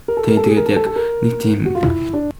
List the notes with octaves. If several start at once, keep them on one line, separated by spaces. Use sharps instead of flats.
A#4
A4
A#4
A4
G#4
A#4
A4
A4
A4
A#4
F#4
F4
E4
D4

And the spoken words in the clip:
Тэ тэгээд яг нэг тийм